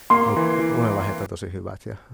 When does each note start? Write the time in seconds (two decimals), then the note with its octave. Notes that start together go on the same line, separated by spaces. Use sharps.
0.10 A#3 C6
0.37 E3